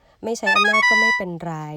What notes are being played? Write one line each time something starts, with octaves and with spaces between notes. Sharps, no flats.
A5
D#6
G#5
C#6
B5